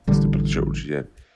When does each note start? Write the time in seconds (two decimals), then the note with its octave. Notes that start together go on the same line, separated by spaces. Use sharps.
0.07 A1 D3 G3